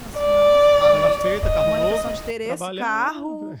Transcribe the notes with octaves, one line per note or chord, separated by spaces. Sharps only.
D5
D#5